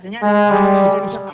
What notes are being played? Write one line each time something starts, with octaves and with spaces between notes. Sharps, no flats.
G#3
G3